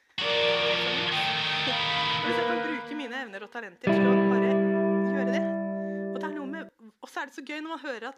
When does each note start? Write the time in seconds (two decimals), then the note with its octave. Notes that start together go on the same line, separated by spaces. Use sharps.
0.19 F3 F#4 A#4 D5
1.12 D#3 A3 G5
1.68 F5 B5
2.19 A#3 B4
3.87 G3 E4